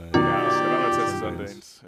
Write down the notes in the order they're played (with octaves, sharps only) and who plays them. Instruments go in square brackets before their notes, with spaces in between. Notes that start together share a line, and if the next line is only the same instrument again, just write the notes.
[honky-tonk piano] B2 D#3 F#3 [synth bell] F4 [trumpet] G4 [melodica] D5